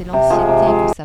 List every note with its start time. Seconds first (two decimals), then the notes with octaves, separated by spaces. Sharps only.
0.13 C3
0.30 F3 G#3
0.48 C3
0.66 F3 G#3